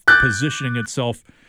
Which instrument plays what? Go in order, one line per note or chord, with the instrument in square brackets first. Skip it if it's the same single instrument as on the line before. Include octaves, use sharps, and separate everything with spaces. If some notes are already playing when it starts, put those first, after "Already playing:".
[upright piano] D6 F#6 G6 A6